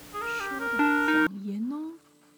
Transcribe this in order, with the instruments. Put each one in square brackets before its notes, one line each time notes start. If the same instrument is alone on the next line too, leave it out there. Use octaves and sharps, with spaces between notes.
[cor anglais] G#4
A#4
G4
A#4
[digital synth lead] D4
D#4